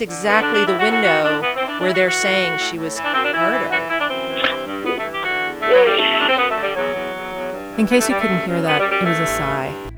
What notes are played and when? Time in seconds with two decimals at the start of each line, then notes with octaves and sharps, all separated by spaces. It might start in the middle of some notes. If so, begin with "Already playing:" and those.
0.09 D3
0.29 D3 B3
0.42 D4
0.48 G2
0.53 D4
0.67 A2 E4
0.79 F#4
0.86 A2
0.92 F#4
1.04 E3 F#4
1.24 A2 D4
1.42 E3 B3
1.56 C4
1.62 E3
1.68 D4
1.80 E3 D4
1.89 E4
1.94 F#4
2.00 E3
2.06 F#4
2.18 A2
2.38 A2
2.56 A2
2.76 A2
2.95 E3
3.04 D4
3.14 F#2 C4
3.24 D4
3.33 E3 E4
3.52 E3
3.71 E3 F#4
3.90 E3 E4
4.00 D4
4.09 F#2 C4
4.28 E3
4.47 G2
4.67 G2
4.85 G2 B3
4.98 A3
5.04 E3
5.13 G4
5.23 D3 F#4
5.42 E2
5.62 E2 A3
5.74 F#3
5.81 E2
5.87 G3
5.99 F#2 A3
6.12 E4
6.18 F#2 D4
6.29 C4
6.38 F#2 B3
6.51 A3
6.56 D3
6.63 G3
6.76 E2 F#3
6.94 E2
7.14 E2
7.33 E2
7.52 G2
7.71 E3
7.90 G2 B3
8.00 A3
8.08 G2 G3
8.19 A3
8.28 F#2
8.48 F#2
8.66 F#2 B3
8.79 G3
8.86 F#2
8.92 G3
9.03 E3 A3
9.23 G2
9.42 G2
9.62 G2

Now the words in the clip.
exactly the window where they're saying she was murdered. In case you couldn't hear that, it was a sigh,